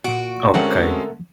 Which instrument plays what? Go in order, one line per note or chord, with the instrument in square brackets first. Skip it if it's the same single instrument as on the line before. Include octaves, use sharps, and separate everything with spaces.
[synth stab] A#2 D7 [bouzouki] F#4
[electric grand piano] D3 G#3 C#4 [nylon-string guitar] A3 A#4 F#5 [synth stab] C4